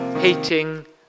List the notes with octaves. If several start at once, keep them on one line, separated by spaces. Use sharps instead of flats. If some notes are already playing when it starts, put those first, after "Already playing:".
Already playing: C3 F3 A#3
D#3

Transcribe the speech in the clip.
hating